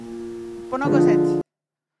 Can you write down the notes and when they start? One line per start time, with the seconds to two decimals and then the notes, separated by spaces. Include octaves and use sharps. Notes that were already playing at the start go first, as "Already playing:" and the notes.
Already playing: A#2
0.84 D3 F3 G#3